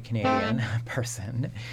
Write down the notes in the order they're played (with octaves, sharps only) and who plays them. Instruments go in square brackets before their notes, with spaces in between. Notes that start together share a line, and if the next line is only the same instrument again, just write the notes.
[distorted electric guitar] A3 [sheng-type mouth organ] C4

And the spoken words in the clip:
Canadian person